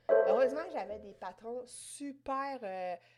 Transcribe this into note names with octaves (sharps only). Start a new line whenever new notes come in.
A4 C5 C#5 E5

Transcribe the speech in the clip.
Heureusement, j'avais des patrons super, euh,